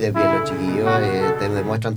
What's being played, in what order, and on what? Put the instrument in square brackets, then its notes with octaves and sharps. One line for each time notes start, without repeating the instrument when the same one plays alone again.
[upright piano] C#3 [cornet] E4
[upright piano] D3
C#3
B2
[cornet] F#4
[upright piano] D3 [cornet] A4
[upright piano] C#3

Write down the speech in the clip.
de piel los chiquillos, eh, te demuestran